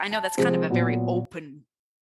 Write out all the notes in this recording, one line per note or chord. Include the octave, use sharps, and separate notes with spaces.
A5
C3 F3 G#3 C4
A#2 F#3 B3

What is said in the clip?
I know that's kind of a very open.